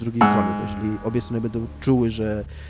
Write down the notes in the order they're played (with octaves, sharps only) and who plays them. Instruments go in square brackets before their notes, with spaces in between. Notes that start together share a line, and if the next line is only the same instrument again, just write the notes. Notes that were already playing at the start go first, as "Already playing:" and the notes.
[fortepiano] G#2 F#5 E6